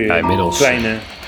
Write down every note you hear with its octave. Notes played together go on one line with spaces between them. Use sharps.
F4 D5 E5 A5 A#5 D6